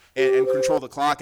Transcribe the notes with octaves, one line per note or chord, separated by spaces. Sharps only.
G4
C5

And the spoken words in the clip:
and, and, control the clock.